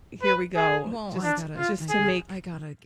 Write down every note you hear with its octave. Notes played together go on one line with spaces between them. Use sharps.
B4
G#4
D4
F4
G#4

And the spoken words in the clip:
here we go. Well, just, I gotta just I to gotta- make I gotta.